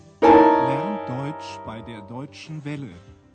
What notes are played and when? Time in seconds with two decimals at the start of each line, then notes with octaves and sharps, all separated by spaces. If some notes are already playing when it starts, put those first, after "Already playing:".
0.22 D#4 E4 A#4 C#5 G#5 A5